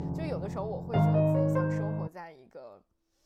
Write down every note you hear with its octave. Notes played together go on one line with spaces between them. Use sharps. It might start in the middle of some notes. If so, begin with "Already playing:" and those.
Already playing: F1 D#2 C#3
G#1 G#2 D#3 F5
D#5
C#5
C5